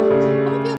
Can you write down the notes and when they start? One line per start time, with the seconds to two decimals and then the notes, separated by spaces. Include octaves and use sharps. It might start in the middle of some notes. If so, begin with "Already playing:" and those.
Already playing: A3 D4 G4 A4
0.11 C#3